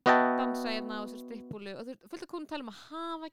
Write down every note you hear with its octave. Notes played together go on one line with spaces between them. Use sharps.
B3 F#4 D#5 E5 G5 A5